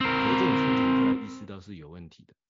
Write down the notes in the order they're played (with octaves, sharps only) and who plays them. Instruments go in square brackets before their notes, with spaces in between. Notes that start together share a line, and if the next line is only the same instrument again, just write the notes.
[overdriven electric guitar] C4 A#4